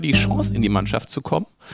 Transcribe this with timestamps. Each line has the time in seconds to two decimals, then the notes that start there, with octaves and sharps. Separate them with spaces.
0.13 G#1 G#2 G3